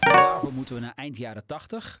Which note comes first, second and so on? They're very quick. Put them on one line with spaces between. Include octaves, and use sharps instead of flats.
G5 A#4 D5 F#4 C#5